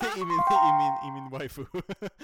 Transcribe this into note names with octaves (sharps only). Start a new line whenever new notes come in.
C#6
C6
F5
G5
A#5